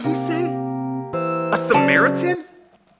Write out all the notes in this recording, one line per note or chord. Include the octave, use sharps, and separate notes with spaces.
C3 A#3 G4 A#4
E3 C5 E6
C#3 F#3 C#4 D5 A5